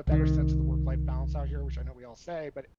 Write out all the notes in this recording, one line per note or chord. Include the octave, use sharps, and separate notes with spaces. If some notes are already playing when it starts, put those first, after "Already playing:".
C2 D#3